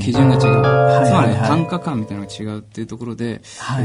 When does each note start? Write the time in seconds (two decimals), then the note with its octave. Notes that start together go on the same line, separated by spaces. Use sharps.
0.14 A1 C3
0.40 C5 F5 D#6
0.64 D5 F5 G#5 G#6
1.50 B4